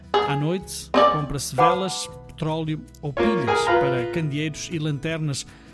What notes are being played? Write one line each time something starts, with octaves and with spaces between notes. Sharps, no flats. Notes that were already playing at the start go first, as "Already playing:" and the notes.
G#4
C4 C#4 D5
B4 F#5 A5 B5 D6
A#3 F4 C#5
G#4 A#4 G#5 F6
F4 B4 F5 A#5